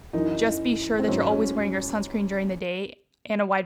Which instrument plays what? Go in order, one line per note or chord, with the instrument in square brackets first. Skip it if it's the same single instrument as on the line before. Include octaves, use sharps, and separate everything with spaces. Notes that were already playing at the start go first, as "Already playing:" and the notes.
[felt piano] F#2 E3 D#4
C4
G#2 F#3 C#4
C#4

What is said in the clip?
just be sure that you're always wearing your sunscreen during the day and a wide